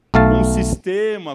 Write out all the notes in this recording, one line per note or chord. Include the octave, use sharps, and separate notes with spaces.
B1 A3 F5 A5